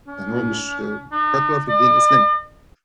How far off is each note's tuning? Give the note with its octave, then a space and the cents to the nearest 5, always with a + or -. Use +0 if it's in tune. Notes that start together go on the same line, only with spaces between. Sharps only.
C#4 +45
D#4 -45
D5 +45